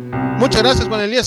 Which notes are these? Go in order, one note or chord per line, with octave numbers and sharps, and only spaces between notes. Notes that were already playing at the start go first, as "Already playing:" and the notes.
Already playing: B2
C2
F#3